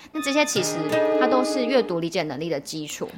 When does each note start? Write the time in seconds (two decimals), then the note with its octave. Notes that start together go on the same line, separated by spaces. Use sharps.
0.15 D#6 A6
0.56 D#3 D4 G#4
0.89 D#4 A4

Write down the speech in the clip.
那这些其实它都是阅读理解能力的基础。